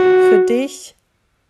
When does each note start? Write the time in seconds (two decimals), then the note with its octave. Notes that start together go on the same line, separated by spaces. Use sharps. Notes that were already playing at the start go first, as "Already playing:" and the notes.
Already playing: F#4